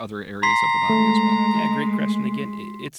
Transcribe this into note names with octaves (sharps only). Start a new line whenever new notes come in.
A#5 C6 B6 C7
G#3 A3